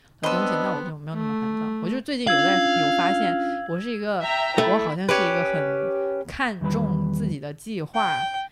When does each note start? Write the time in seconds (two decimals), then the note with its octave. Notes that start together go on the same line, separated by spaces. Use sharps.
0.23 B3 C4 D4 D#5 B5 E6
1.14 A3
2.27 C#4 D4 F4 F5 E6 G#6 F#7
4.21 E5 G5 A#5
4.58 A3 E4
5.09 C#4 G4 B4
6.61 E2 D#3 G3 B4 B5
7.94 G5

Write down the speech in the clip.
的东西，那我就没有那么烦躁。我就是最近有在有发现，我是一个我好像是一个很看重自己的计划